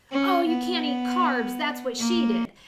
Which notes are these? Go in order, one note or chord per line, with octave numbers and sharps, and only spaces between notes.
C#4
B3
A#3